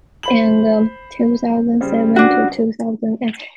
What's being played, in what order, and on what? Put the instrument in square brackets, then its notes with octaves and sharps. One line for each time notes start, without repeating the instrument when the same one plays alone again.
[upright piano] C5 B5 F#7
C#3 G3 C5
[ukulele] D4 F#4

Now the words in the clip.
and the 2007 to 2008